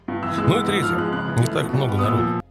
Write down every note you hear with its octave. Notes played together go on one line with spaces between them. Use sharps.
G2
E3 E6
G#3 E6
B3
G#2 E6
F3 F6
G#3 F#6
C#3 F#6
E3
A3
B2
G3
B3
D#6
A#2 E6
F3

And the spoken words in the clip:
Ну и третье. Не так много народу.